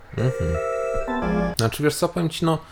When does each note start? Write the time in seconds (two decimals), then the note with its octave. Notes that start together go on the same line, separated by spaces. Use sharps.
0.18 G4 A#4 C5
0.55 E5
1.07 B3 C4 A5
1.22 G#1 F3 G#3 F4 D5 G#6